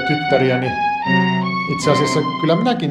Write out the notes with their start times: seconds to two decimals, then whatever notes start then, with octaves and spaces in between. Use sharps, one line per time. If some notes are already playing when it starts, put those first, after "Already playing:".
Already playing: F#5
0.26 C3 F#3
0.64 G#5
1.04 C3 F#3 A#5
1.45 C#6
1.83 C3 F#3 C6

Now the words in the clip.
tyttäriä, niin itse asiassa kyllä minäkin